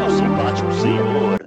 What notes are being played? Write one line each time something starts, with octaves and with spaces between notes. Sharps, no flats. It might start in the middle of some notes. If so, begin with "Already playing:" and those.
Already playing: D#2 D#3 G3 G4
G2 F3 G4
A2 G3 A4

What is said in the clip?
Um Lua. simpático cultura, cara. senhor,